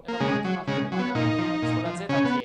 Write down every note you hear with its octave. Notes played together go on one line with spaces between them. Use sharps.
A#3
C#3 G#3
F#3
C#3 G#3
F#3
B3
A#2 D#4
F3
A#2
F3
C#3 C#4
B3